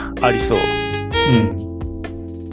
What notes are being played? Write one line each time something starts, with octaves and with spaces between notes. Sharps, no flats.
G4
G#4
A#4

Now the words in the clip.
ありそううん。うん。